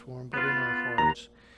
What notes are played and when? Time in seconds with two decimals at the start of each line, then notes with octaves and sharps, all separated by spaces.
0.34 B3 F4
0.98 D#2 A#5